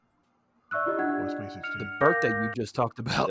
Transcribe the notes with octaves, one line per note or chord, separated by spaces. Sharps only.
D5 E5 C#6 E6 F#6
E4 F4 G4 D5 D#5
D4 F#5 G#6
F6 C#7 F7
A#4 F5 G5 D6 G6 A#6